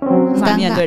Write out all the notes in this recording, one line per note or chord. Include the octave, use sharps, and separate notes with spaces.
F#3 C4 C#4